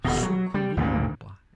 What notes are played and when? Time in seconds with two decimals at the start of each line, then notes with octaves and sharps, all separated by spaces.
0.04 D#1 B2
0.23 F#3
0.54 G3
0.77 G#1 D2 A#2 D3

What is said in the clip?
suklumpa